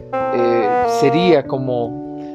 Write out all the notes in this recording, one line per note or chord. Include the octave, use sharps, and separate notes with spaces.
C4
C4
B3
A#3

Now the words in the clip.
eh, sería como